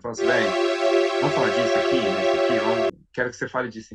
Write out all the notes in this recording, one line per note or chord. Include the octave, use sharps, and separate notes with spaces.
F4 G4 C#5 E5